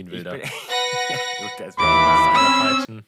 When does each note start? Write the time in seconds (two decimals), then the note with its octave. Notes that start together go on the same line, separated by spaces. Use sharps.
0.69 B4 F#5 A#6
1.78 D#2 E3 B5 D6
2.34 C4 C#4 E6